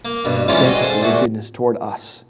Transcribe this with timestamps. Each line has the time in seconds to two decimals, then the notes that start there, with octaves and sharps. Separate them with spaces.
0.05 A#3
0.25 G2 B2
0.48 E3 F3 G3 G#3 C#4 F4
0.65 F#4 G#4 D#5 G5
0.79 G#4 A4 C5
1.01 A#2 A3 F#4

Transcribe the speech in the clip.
We thank you for your goodness toward us.